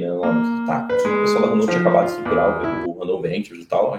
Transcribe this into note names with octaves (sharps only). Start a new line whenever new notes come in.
A#3
B4
G#3
F3
F4
E2
E4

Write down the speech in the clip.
né? Tá, o pessoal da Randon tinha acabado de estruturar o, Randon Ventures e tal, a